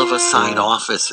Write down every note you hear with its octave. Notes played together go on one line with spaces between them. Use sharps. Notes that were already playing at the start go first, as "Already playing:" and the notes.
Already playing: F4
G#2 F3 G#3